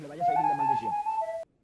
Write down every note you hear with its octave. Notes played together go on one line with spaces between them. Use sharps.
F5
F#5
A5
G#5
A5
G#5
A5
G#5
A5
E5